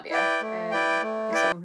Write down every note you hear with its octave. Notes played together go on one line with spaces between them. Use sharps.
E4 B4 D5 G5
A3
E4 B4 D5 G5
A3
E4 B4 D5 G5